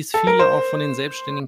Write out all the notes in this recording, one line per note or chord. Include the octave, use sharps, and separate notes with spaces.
A4
A#4
C5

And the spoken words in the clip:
es viele auch von den Selbstständigen